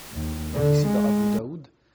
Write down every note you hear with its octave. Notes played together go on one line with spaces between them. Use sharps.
D#2
D3
G#3